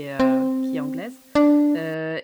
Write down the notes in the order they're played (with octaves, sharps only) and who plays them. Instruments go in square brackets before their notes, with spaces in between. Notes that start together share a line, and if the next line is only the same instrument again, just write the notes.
[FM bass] C4
D4